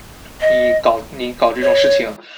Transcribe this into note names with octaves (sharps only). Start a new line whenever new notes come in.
D#5
C#5